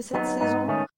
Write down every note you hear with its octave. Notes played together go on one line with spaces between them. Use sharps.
F#3 B3 D#4
G#2 B3 D#4
D#3 A3 C#4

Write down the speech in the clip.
cette saison,